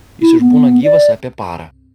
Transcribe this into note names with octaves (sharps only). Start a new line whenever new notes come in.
E4
B3
D5